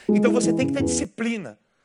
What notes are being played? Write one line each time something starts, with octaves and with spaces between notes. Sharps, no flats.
G#3
E4
E3
C#3
E2